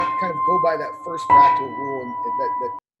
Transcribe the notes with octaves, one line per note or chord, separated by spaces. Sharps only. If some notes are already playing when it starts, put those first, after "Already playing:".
Already playing: C6
B5